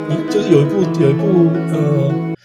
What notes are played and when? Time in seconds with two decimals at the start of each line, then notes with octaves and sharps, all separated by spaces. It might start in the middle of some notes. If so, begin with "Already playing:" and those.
Already playing: D#3 G#3 B3
0.10 E4
0.28 B3
0.47 G#3
0.65 E4
0.82 E3 A3
1.00 A3
1.19 C#4
1.36 C#4
1.55 F#4
1.73 A3
1.91 F#4
2.10 F#4